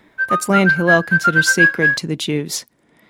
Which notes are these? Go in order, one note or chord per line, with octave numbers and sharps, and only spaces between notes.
G6
D#6
F6
G6
G#6
G6
F6
G6
G6
G#6
G#6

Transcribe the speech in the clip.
That's land Hillel considers sacred to the Jews.